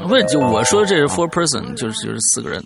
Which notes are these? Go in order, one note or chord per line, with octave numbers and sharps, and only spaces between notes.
C5
D#5
B4
A5
G5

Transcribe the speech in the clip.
不是，就我说这是 four person，就是就是四个人。